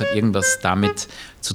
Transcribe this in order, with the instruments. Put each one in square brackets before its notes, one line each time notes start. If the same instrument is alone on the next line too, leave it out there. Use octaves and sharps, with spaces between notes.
[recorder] C#5
C5
G#4